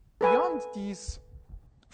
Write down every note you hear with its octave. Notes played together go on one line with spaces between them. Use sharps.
A4 B4 G#5